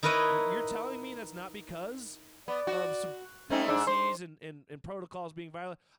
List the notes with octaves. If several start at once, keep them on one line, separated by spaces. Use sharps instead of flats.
D#4 E4 A#4 B4 C#5 D#5
B3 D5
F#4
A3 C4 C#4 D#4
G#2 D4 E6
C5 C6